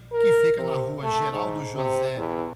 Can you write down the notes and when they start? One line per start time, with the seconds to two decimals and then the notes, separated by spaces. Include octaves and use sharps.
0.12 A#4
0.58 C3
1.03 A3
1.32 G#2
1.75 C3
2.17 E2